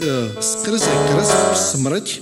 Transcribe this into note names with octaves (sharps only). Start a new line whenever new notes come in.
B4
A3
D2 D3 F#3 G#3 B3
F#2 F#3 G3 E4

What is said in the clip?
skrze krst v smrť,